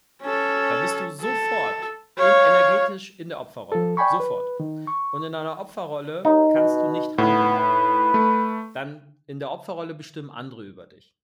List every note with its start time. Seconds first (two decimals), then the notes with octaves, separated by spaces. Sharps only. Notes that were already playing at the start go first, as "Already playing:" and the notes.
0.22 C#4 A4
1.20 A4
2.17 C#5 F5
3.72 F3 A4
3.97 D5 G5 G#5 B5 C#6
4.20 B4
4.60 D#3
4.87 C#6
6.25 D#2 D#4
6.55 B2
7.18 A2 B3
7.60 B4
8.14 A3